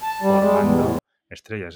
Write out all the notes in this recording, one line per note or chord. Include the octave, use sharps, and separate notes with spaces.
A5
G3
G#3
E2
A2